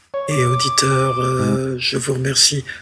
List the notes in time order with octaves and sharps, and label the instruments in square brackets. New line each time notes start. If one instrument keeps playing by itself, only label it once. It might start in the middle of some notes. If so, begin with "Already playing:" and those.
[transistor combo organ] C#5
D6
G#2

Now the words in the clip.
et auditeurs, euh, je vous remercie